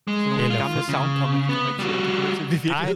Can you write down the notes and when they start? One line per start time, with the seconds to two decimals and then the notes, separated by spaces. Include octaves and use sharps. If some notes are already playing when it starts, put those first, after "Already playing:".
0.08 G#3
0.50 F4
0.89 C#3
1.49 B3
1.79 G3 F#4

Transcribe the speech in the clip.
Så nogle Eller gamle for... soundkonger, de kommer ikke til at, det kommer ikke til at blive virkelighed?